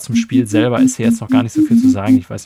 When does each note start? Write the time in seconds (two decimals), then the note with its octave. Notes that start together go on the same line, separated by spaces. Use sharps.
0.12 A#3
0.32 C4
0.52 D#4
0.78 C4
1.03 A#3
1.29 C4
1.55 D#4
1.70 A#3
1.82 C4
2.07 C4